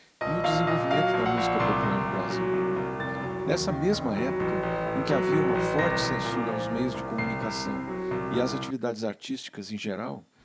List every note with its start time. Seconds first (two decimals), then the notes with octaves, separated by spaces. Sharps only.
0.21 A#1 D#5
0.44 A#1 F5
0.67 A#2 D#5
0.91 F#3 F5
1.14 A#1
1.26 F#5
1.37 A#1
1.60 C2 C6
1.83 C2
2.07 A#2
2.30 F#3
2.53 C2
2.76 C2
3.00 F1 A6
3.23 F#3
3.46 D#2
3.69 D#3
3.93 F1
4.16 F#3
4.40 A1
4.63 A1
4.86 A2
5.10 F#3
5.32 A1
5.55 A1
5.79 C2 A#6
6.02 C2
6.25 A#2
6.48 F3
6.72 C2
6.95 C2
7.18 C2 C7
7.42 C2
7.65 C3
7.88 F#3
8.11 C2
8.34 C2